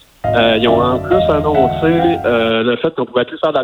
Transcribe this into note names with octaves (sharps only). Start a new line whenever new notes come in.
G#1 D#5 F5
F#2 D3 F#3 D5 E5
E1 D#5 F5
D2 D3 E5 F#5
F#2 F5 G5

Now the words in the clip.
Euh, ils ont en plus annoncé euh, le fait qu'on pouvait plus faire de la